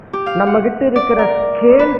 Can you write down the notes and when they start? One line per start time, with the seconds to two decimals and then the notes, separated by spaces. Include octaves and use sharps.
0.13 G4
0.26 F5
0.47 F#5
0.96 D5
1.18 A#4
1.79 B4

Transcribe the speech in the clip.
நம்ம கிட்ட இருக்கிற ஸ்கேல்